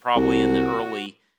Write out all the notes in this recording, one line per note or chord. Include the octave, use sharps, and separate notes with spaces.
C2 F#4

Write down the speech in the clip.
probably in the early